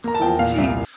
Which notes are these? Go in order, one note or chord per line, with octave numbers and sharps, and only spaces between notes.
A#3 A#5
A5
E2 G5
A#2 F5
C2 E5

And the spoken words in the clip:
cruelty